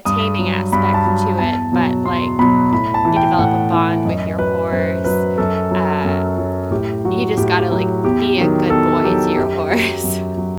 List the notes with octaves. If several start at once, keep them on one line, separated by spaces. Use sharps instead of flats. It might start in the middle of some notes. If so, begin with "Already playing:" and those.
G2 D#6
F#3
G2 B5
A5
F#3
E2 A5
B2 F#3
E2 C6
B2 F#3 B5
A2 B5
A5
E3
G5
A2 F#5
E3
F#2 D#5
F#3 B4
F#2 C5
F#3 B4
F#2 A4
F#3
F#2
F#3
A2 G4
F#3 F#4
A2 G4
G4
F#3
E2 G4
D#3 F#3
E2 A4
D#3 F#3 G4
F#2 G4
F#3
F#2
F#3